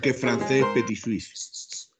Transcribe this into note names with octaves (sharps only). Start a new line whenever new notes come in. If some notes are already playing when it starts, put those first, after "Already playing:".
C3 G#4
G#3
G#2 A#4 C5 C6